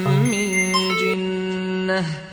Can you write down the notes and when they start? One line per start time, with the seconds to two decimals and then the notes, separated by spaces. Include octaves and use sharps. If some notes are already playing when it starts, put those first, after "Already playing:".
0.06 C#3
0.25 C7
0.53 C7
0.74 C6
0.90 A4